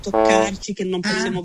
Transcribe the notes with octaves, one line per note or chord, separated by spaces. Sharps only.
A2